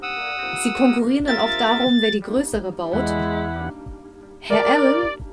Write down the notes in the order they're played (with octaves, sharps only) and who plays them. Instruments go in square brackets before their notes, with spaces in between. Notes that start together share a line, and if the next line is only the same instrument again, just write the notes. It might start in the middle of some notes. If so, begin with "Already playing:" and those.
[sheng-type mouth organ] F#5 D#6 E6
[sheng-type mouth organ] F4 A#4 E5 [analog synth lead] A6
[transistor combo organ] E2 F#5 [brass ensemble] G#3 [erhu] E4
[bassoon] A#4 [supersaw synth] D5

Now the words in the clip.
Sie konkurrieren dann auch darum, wer die größere baut. Herr Allen